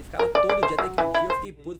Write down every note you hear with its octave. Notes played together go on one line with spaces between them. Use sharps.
A#4
D5
D5
C5
F#3
E3
E4
C5